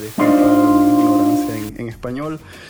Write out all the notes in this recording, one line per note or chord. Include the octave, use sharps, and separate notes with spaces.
D4 D#4 F4 C5 D5 D#5